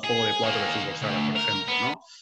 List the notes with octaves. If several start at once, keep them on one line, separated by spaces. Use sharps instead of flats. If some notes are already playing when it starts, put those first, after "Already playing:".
G#4
D#3 A#3
D2
A#4
B3